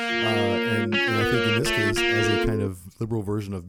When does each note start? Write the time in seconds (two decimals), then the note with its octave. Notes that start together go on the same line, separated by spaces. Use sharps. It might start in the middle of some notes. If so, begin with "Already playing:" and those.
Already playing: A#3
0.09 F4
0.29 A#4
0.51 C#5
0.72 F4
0.92 C#4 F4
1.08 C4
1.14 A#4
1.21 B3
1.34 A#3 C#5
1.56 F4
1.66 A3
1.77 F4
1.97 A#3 F4
2.18 A4
2.40 C4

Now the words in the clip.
Uh, and and I think in this case, as a kind of liberal version of